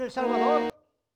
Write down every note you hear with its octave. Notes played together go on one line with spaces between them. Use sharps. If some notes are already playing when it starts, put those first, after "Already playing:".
A#3 D#4 F#4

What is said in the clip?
el Salvador